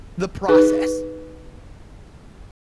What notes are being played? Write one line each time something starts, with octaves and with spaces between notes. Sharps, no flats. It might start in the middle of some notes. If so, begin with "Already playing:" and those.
D#4 G#4 B4